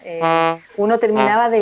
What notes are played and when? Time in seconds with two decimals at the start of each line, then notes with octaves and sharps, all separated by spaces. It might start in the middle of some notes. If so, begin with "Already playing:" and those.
0.22 E3
1.16 C3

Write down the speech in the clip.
Eh, uno terminaba de